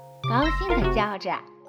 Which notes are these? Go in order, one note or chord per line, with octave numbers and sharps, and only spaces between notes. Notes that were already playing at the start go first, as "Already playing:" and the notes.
C3 D6
F#1 C6 E6 A#6
F1 F4 A#4 F5
C3 F#4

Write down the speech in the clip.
高兴地叫着